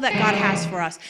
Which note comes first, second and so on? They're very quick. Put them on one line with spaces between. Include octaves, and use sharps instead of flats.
G#4 G3 E3